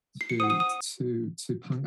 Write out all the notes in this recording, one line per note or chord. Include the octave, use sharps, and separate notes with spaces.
C7
C#7
C5 F#5 D#6 D#7
D#6 D#7
D#6 D#7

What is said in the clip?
to to to punk.